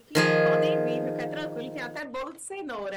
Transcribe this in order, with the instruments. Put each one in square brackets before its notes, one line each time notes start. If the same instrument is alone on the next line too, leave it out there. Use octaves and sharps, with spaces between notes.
[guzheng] D#3 F3 G#4